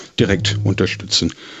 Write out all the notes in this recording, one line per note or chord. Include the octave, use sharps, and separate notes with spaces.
G#2
F3
E2
E3
G#2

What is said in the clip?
direkt unterstützen.